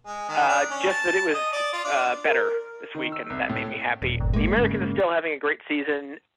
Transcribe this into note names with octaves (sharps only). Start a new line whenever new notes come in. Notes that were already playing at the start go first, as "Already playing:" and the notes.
G#3
D#3
D4
C#4
A5
D#5
D5
F4
D4
A#4
D#3
E6
C2
A2
D#1
G1
A2 G#3 A#3
G2 C#3 A#3